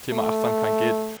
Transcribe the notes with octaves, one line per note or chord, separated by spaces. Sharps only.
A3